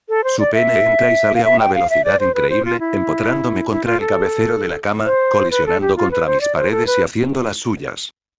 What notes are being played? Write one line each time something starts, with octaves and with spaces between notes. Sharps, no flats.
A4
C5
D5
E5
F5
E5
G5
F5
E5
D5
C5
B4
C5
F4
E4
E4
F4
A4
C5
B4
A4
G4
F4
B4
C5
D5
C5
A4
B4